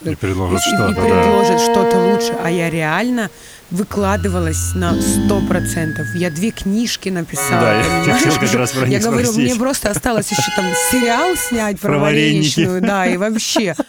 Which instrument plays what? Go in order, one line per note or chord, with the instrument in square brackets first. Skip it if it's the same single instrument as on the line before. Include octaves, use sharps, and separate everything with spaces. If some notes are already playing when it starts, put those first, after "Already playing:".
[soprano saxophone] F5
A#3
[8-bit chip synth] F2
[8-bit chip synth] G#1 G#2 G3 [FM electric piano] G#3 C4 E4
[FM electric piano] A2 [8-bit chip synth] G#6
[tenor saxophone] C#3 [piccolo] F#5
[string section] G#4 G#5 F6 [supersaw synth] F#6 C7
[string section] B4 G#5